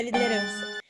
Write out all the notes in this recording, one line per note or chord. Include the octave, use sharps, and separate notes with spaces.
G#3 G5 F#6 A6